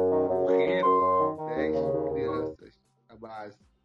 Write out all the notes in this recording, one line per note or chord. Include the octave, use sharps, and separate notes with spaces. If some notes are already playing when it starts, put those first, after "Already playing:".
Already playing: F#2
D#3
F#2
F#2
F#2
F#2 C6
F#2
D#3
D#3
D#2
C#3
D#2
D#2
D#3 C#6